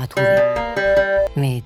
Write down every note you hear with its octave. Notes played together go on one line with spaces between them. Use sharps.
G3
B2
A#3
G3
G3